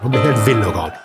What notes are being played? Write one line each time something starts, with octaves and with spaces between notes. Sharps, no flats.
A3 D4 C5 D#5 E6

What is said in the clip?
Han blir helt vill og gal.